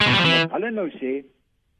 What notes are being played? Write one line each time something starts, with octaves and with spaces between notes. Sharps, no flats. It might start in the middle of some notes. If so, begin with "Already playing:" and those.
G#3
B2
G3
F3
E3